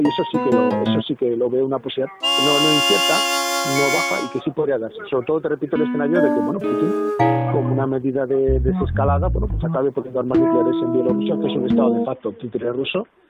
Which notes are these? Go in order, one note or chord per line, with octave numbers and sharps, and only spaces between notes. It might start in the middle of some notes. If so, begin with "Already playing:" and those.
A#5
B3
B3
G#2
A2
C#4 F4 F7
C#7
B3
D4 D5
A3 D#4 G#4
B2 D4 E4 C#5 F5 G#5
C2
F#3
E1
G#2
F2
A#1
G#1
E3
E4
G#3
A#3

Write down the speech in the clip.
Y eso sí que lo, eso sí que lo veo una posibilidad, no, no incierta, no baja y que sí podría darse. Sobre todo te repito el escenario de que, bueno, Putin como una medida de desescalada, bueno, pues acabe poniendo armas nucleares en Bielorrusia, que es un estado de facto títere ruso,